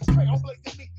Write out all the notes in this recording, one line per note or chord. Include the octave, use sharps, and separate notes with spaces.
C#3